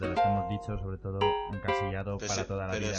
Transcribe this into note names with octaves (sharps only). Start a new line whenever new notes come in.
D#4 F#4 C#5
A#4 C5 F5 A5
G#4 G5 A#5 B5
C5
G4 C5 F5 B5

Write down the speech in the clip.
de las que hemos dicho, sobre todo encasillado Pero para si- toda la pero vida.